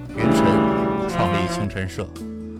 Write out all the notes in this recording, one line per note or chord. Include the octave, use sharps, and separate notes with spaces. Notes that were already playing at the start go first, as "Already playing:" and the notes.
D2 C#3 E3 G3
F3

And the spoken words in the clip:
云尘创立清晨社。